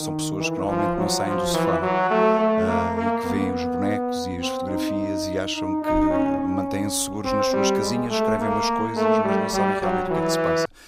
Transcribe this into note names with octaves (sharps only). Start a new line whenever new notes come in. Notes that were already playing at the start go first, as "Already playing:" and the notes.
Already playing: D#3
E3
F3
F#3
F3
E3
F#3
A3
A3
A#3
A#3
B3
C4
D#4
D#4
D#4
C#4
C#4
C4
G3
G#3
A3
A#3
A3
G3
G3
F#3
E3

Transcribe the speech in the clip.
São pessoas que normalmente não saem do sofá. Uh, e que veem os bonecos e as fotografias e acham que mantêm-se seguros nas suas casinhas, escrevem umas coisas, mas não sabem realmente o que é que se passa.